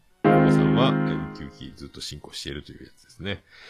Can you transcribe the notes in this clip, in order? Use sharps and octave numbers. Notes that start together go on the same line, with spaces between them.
D#3 G#3 C4 F4